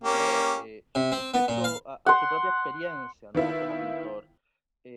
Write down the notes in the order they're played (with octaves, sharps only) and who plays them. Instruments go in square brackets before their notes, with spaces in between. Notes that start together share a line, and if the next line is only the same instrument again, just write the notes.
[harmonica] A#3 C#4 G4
[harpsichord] C3
C4
B3
A#2
F5
[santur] F#5 C6
[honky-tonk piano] D#3 B3 E4 F4